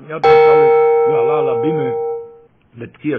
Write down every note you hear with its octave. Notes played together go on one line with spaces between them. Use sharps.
A#4 G5